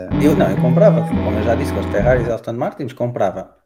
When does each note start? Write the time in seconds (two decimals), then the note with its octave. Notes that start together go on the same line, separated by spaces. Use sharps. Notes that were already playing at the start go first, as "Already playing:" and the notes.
0.11 F1 F#2 D3 D4
0.57 E3
1.12 F2 G3 C4
2.00 G1 C#2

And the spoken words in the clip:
Eu, não, eu comprava, como eu já disse, gosto de Ferraris e Aston Martins, comprava.